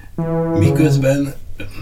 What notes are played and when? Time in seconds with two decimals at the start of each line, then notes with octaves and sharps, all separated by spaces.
0.18 E3
0.64 C#3
0.80 C#3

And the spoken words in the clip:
Miközben